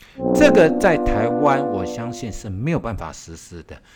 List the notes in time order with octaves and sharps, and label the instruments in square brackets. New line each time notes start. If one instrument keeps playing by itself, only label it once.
[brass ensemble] B1 C4
B3 D4 F4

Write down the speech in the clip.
这个在台湾，我相信是没有办法实施的。